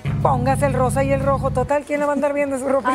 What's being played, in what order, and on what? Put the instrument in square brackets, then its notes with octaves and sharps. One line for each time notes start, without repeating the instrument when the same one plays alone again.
[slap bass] G#1 C#2 C#3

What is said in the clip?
Póngase el rosa y el rojo, total, ¿quién la va a andar viendo su ropa